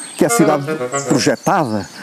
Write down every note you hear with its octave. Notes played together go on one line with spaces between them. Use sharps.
A#3
G#3
F#3
D#3
B2
C#3
B2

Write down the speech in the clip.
que é a cidade projetada,